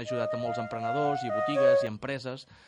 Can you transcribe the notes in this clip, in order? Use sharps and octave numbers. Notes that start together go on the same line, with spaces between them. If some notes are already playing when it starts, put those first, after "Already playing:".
D#5
F5
F5
F#5
D#5
C#5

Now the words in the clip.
ha ajudat a molts emprenedors i botigues i empreses